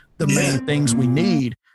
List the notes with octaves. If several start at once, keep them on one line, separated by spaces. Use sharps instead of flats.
G3
C4
C4
B2
A#3
A#2
A#3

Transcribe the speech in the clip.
the yeah. main things we need,